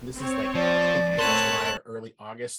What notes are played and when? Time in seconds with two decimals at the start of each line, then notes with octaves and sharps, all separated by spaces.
0.15 C4 C#5
0.55 F3 D5
1.19 A3 C4 A#4 C#5 A5 C6 F#6